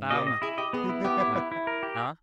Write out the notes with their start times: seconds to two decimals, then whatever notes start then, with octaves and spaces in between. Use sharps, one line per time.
0.11 G4 D#5
0.27 D#5
0.42 E4 G#4
0.58 G4 D#5
0.73 B3 G#4
0.89 E4
1.04 B3 G4
1.20 E4
1.36 E4
1.52 E4
1.67 A#4
1.83 G4